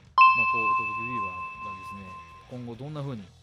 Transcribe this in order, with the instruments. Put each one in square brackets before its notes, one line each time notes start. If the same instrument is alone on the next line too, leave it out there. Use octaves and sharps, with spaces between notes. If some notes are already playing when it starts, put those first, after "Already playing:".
[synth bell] C6 E7